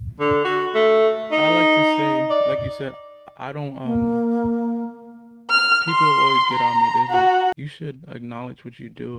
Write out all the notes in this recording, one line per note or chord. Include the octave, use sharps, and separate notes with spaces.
D3
F#4
A3
D#4
D5
A#3
F6
C6
A#5
F#4